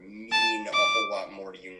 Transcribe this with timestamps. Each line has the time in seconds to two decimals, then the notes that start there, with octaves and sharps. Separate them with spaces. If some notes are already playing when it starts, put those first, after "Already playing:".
0.32 A5
0.73 D6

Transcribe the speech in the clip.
mean a whole lot more to you